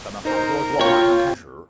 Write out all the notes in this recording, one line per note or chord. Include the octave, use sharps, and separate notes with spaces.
D#4 A#4 C5 A#5
F4 C#5 G5